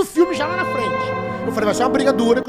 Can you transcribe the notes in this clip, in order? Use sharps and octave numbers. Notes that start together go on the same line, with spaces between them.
B3 C5
A2
F#3
A2
B3
A2
F#3
A2
C4
D#4
A3
F#3
C4
D#4